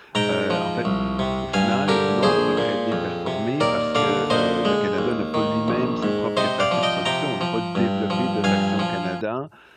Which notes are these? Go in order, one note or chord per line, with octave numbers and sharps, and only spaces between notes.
G#2 G5 A#5
F3
C2
C3
G2 F5 G#5
D3 G4 A#4
A#1 G#4 C5
A#2
F2
C3
D#2 A#4 D5
D3 D5 F5
A#2 C5 D#5
G#3
D#2
D#3
A#1
G#2
C3 C5 D#5
D5 F5
F3
D#5 G5
C3 G5 A#5
F3
G2
F3
G2 F5 G#5
F3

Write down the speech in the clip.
Euh, en fait, au final, non, on n'a pas très bien performé parce que euh, le Canada n'a pas lui-même ses propres capacités de production. On n'a pas développé de vaccins au Canada.